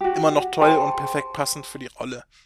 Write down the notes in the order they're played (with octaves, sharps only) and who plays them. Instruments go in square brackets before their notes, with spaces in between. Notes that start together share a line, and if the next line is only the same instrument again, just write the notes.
[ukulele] F#4 G4
[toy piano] G#4 G5 A5 [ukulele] C5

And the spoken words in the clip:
Immer noch toll und perfekt passend für die Rolle.